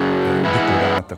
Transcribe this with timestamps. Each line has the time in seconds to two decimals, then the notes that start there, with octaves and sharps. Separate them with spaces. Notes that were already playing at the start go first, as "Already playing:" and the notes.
Already playing: F#2 C#3 F#3
0.45 E3 G#3 B3 E4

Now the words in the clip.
eh, decorata